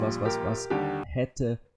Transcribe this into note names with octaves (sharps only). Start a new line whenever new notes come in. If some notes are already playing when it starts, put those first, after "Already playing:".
Already playing: A#1 A#2 G3
G4 A#4
D#2 D3 G3 G4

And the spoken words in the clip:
was, was, was hätte